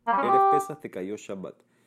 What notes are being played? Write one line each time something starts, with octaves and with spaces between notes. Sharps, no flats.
A#3
G3
C#4
G#3
G4